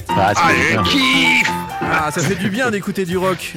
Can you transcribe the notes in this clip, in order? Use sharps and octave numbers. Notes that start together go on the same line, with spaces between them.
F2 A#5
E3 C6
F2 D6
C6
E3
A5
F2 A5
G5
D3 F3
A5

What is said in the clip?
Ah, ça Ah, fait du je bien. kiffe Ah, ça fait du bien d'écouter du rock.